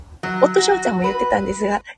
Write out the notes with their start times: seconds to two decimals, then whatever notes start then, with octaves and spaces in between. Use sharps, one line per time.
0.23 F#3
0.58 F#4
1.04 B4